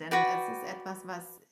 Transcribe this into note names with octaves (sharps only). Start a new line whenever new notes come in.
F#4 B4 D5 G5